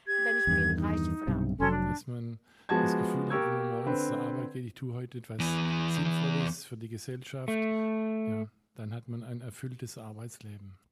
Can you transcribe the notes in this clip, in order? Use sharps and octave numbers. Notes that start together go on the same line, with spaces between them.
G4 G#6
E2 G2 D#3
D#4
B1 G2 C3
F1 F#3 C#4 A4 C6
D4
F3 G#3 B3 F#4 A5 G#6
A#3 G4 A#4 C#6 E6 G#6
D3 C4 B4
E2 E3
A3